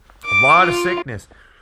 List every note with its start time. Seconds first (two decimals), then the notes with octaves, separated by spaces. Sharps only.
0.25 D6
0.60 F4